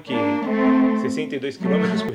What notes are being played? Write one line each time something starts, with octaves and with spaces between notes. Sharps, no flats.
A#3 D4
A3 C4
F#3 A3